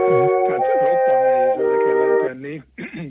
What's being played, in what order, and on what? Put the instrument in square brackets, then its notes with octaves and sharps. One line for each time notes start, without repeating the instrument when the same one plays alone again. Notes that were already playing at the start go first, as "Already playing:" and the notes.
Already playing: [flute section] F#4 A#4 C#5 F#5
C5 D#5 G5
D#4 G4 A#4 D#5